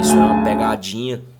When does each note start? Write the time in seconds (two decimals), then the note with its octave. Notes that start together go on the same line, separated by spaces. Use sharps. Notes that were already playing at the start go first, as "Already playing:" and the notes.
Already playing: D2 C#3 F#3 A3 A5
0.10 G#5